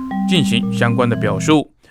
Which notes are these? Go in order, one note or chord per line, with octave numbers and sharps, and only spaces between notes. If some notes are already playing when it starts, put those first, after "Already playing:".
Already playing: C4
G3
G3
A#2
C4
E3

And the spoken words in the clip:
进行相关的表述，